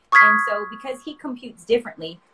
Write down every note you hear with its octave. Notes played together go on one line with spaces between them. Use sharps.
C#6 D#6 F6 G#6 B6 C7